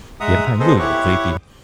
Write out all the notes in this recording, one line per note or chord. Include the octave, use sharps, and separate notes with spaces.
G#3 E5 F#5 A#5 D#6
B3 G#4 A4 C5 D#5
E4 G4 C#5 F#5 C#6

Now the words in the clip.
研判又有追兵，